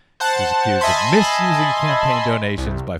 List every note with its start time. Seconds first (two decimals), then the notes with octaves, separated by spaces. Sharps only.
0.20 C5 F#5 A5
0.81 D#5 E5 G#5 A5 B5 C6
2.58 C2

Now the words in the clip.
She's accused of misusing campaign donations by